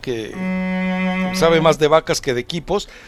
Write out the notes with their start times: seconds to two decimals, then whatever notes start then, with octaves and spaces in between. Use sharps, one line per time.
0.34 F#3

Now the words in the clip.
Que sabe más de vacas que de equipos,